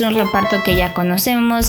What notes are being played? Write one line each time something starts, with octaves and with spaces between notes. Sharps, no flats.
A4
C6
C#6
E5